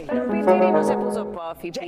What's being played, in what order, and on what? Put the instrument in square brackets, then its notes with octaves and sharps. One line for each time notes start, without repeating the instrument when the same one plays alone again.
[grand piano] B3
G#3
[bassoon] F#3
F#3
D#3
B2